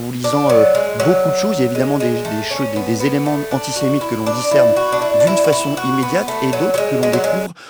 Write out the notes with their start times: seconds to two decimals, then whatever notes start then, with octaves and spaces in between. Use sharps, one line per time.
0.24 D4
0.50 F#3
0.75 G#3
1.00 F#3
1.75 G#3
2.00 G#3
2.25 A3
2.51 C#4
2.76 B3
3.00 B3
3.26 A3
3.51 D4
3.76 F#4
4.01 E4
4.27 D4
4.51 E4
4.76 F#4
4.92 D4
5.02 E4
5.20 D4
5.27 E4
5.44 F#4
5.52 E4
5.77 F#4
6.03 B3
6.28 A3
6.53 F#3
6.74 F#3
6.78 G#3
7.03 G#3
7.13 F#3
7.24 G#3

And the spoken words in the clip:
vous lisant euh, beaucoup de choses, il y a évidemment des, des, éléments antisémites que l'on discerne d'une façon immédiate et d'autres que l'on découvre